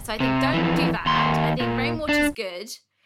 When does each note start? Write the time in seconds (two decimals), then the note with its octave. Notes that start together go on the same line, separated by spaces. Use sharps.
0.20 C3
0.53 F2 E3
1.06 D#2 C6
1.60 A#2
2.09 D4